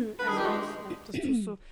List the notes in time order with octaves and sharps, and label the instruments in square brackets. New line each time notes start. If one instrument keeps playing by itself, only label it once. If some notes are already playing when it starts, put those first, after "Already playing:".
[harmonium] F2 D#3 G3 D4 [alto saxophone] B4
[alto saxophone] G#4
G4
G#3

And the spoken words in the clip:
Also das, ja, das tust du